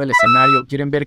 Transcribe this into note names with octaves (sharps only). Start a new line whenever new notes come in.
B5
E5
E6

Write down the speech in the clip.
del escenario, quieren ver